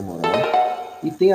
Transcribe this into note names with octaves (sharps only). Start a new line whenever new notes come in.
A4
D#5
A#4
F#5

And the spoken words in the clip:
moral e tem